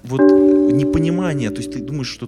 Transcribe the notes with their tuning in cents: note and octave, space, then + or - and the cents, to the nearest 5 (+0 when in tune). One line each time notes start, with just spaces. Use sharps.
D4 +0 G4 -35 C#5 +30